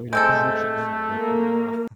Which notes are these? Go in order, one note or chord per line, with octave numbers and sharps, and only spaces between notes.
G#3 A3 C4 A4 E6 G6
A#3